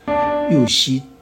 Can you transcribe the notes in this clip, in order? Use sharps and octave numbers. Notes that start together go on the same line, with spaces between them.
D4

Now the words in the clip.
右膝